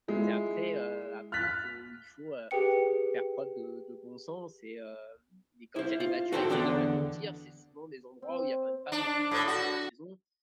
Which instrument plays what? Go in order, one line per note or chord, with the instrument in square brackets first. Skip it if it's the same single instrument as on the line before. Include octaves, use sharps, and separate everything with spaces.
[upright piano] G#3 E4 F4
F6 F#6 A6 B6
[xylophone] G4 G#4 B4 G5 C#7
[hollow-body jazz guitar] E4 C5
F4
F#4 A4 C5 E5 F#5 G5
E2 D3 D4 D5 F#5
[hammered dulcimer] C4
[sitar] D4
A2
F#4